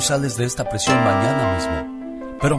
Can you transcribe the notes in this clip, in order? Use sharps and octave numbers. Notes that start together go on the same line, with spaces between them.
C4 E4 A#4 D5